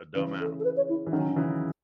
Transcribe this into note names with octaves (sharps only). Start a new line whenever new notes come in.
C#3 E3 B4
A4
A4
B4
C#5
E4
E3
D#3 F#3 C#4
D#3
C#3 E3